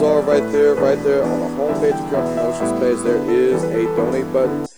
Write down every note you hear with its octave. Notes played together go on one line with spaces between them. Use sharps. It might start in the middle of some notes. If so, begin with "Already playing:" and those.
Already playing: E2 B2 G3 E5
D5
A2 A3 E4 B4
A4
E2 B2 A3 D4 B4
E2 E3 B3 D4
E2 D3 G3 E4 E5
G5
E2 B2 B3 E4 E5
E5
A2 G3 B3 E4 E5
D3 B3 E4 B4
A4
E2 E3 G3 A4
B4
A4
A4
G2 E3 B3 E4
D3 B3 E4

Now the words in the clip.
all right there, right there on the homepage of current promotions page, there is a donate button.